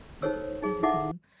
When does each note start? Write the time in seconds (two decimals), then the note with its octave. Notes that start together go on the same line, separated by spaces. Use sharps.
0.22 D#4 A4 C5 C#5 E6
0.62 D#4 G#4
0.83 D#4 E4 A4 E5 F#5 D6